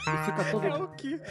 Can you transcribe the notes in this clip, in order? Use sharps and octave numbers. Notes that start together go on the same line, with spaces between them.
D#3